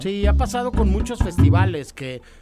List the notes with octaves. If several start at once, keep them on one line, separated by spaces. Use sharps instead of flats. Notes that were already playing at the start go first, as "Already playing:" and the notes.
C#2
G3
C2 G#3
B3
F3
F#2 A2